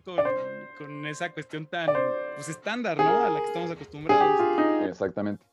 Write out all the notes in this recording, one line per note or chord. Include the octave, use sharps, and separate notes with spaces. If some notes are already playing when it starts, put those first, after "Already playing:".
D5
C5
D5
C5
G#4
A#4
G#4
G4
F4
D#4